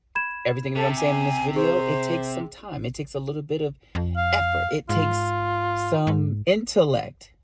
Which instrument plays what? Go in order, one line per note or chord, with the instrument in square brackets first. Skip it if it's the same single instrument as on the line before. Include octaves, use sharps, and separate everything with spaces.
[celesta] B5 G#6 E7
[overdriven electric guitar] C3 [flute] A4
[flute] G#5
[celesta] G#4 [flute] C5
[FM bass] F2
[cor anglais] F5
[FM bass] G#2 [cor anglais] F4
[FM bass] G#2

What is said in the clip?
everything that I'm saying in this video, it takes some time. It takes a little bit of effort. It takes some intellect.